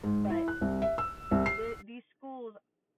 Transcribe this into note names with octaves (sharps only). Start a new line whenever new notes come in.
G#2
E4
F#6
C2
E5
E6
C2
C7